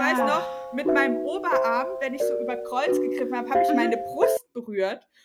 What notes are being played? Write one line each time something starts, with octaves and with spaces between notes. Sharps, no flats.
C5 F5 G#5 C#6
D#4 F#4 B4 E5
C5 E5 G5 C6
F#4 A#4 D5
D4 F#4 B4
G4 C5 F5
A4 C5 E5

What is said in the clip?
weiß noch, mit meinem Oberarm, wenn ich so über Kreuz gegriffen habe, habe ich Mhm. meine Brust berührt.